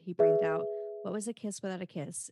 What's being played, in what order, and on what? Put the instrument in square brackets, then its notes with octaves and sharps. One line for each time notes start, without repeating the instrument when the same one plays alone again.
[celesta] G#4 B4 E5